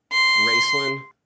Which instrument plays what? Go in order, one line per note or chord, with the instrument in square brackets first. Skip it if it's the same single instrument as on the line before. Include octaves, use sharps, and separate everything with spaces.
[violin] C6